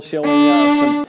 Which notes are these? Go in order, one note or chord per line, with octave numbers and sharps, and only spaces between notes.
D4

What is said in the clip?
showing uh, some,